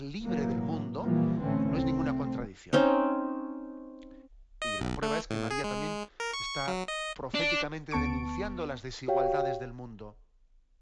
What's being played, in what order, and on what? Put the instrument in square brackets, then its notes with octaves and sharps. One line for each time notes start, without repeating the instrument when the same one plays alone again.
[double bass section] A2 E3 F#3 A#3
A#2 E3 F3 G3 A#3
A1 D3 E3 A3 C4 C#4
C2 A3 C4
[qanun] C4 C#4 D#4
[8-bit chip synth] D#5
B1
A3
A2
G#4
G#3
A#4
C#6
F#3
D#5
[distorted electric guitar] D4
[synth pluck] D2 B3 A5 C#6 D7
[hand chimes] F#4 G4 C#5 F5 G5